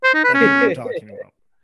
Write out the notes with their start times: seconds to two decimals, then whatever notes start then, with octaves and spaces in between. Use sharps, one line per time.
0.04 C5
0.14 D#4
0.24 B4
0.34 C#4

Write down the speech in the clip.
that people were talking about.